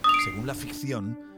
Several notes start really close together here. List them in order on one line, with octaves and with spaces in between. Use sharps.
D#6 F7 D7 C7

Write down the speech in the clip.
según la ficción,